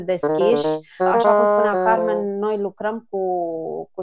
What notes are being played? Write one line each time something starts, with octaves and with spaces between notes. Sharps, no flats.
D3
D#3
F3
D3
D#3
F#3
A#3
G#3
F#3
F3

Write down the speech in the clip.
deschiși. Așa cum spunea Carmen, noi lucrăm cu, cu